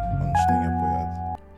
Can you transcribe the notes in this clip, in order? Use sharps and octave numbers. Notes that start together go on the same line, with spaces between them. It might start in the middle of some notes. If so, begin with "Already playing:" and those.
Already playing: G#1 F5
F#2 C#3
F2 G#5
F#5
F3 B3 G#5